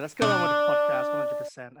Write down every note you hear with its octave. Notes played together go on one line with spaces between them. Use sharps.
D4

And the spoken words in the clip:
Let's go on with the podcast 100%.